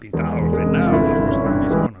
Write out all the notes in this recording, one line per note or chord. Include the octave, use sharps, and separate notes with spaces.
E2 G#3
E1
G#3
C3
F4
G1 E4
G1
C#4
G2
E3 G#3